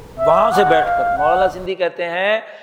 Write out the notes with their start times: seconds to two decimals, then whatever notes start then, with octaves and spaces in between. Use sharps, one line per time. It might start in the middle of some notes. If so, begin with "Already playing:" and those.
0.19 E5
0.51 F#5
0.85 F5
1.18 F#5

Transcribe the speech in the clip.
وہاں سے بیٹھ کر۔ مولانا سندھی کہتے ہیں